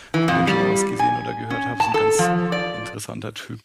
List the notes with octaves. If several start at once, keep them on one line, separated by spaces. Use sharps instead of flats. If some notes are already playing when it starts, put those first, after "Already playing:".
E3
F2
G3
G#5
C#4
A5
A4
F3
D5